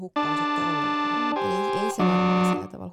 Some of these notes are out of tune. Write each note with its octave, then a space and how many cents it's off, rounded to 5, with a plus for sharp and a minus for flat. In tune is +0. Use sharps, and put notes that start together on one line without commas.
D4 +10 A5 -5
G4 +0 C5 +0 G#5 +0
F#3 -25 D4 +0